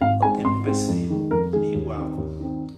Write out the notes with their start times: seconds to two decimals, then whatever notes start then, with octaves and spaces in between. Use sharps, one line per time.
0.01 G#1 F5
0.22 G#2 G#3 C4 G#5
0.45 G#1 C6
0.66 G#2 G#3 C4
0.88 F2
1.10 D#3 G#3
1.31 F2 A#4
1.53 D#3 G#3 G#4
1.75 D#2
1.97 D#3 C4
2.18 D#2
2.40 D#3 C4